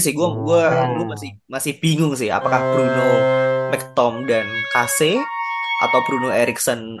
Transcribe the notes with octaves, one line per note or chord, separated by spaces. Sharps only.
A2
E3
C3 C5
C#5
A#5 C#6